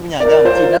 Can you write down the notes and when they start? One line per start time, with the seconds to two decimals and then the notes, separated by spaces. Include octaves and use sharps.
0.20 A#4 D5
0.45 F4 C5